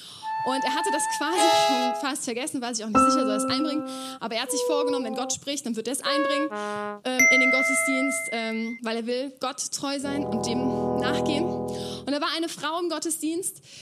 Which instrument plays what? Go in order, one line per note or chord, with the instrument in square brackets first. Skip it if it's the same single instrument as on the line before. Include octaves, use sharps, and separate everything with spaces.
[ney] A5
[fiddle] G#4 E5
[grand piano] C4 E6
[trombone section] B4
C4
[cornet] C#5
G#3
[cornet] E5 [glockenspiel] C7
[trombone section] E2 B2 G3 G#3 B3